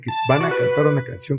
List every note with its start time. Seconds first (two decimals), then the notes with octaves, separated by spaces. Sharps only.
0.08 A5
0.19 A5
0.30 D5
0.41 F#4
0.51 B4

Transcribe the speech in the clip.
que van a cantar una canción